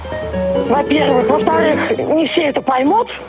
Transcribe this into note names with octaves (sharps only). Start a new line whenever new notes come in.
A2 D#5
F#3 C#5
C#4 B4
A#4
E4 A4
A4
F3 A4
A#4
A3 A4
G#4
A3 A4
A#4
C#4
E4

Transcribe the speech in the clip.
во-первых. Во-вторых, не все это поймут.